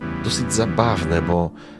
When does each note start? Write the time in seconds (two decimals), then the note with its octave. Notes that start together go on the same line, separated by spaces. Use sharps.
0.01 E2 C#3 E3 G3 B3
0.79 E2 C#3 E3 G3 B3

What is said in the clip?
dosyć zabawne, bo